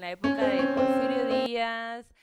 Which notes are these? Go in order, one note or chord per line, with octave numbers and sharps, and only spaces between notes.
C#4
C4
C#4
C4
C4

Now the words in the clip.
la época de Porfirio Díaz,